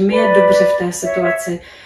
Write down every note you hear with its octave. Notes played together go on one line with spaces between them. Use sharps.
B4 D5
C#5 E5
C#5 E5